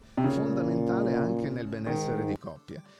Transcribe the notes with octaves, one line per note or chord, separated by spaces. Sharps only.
C3
A#2 C#3
G#2 D#3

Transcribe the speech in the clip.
fondamentale anche nel benessere di coppia.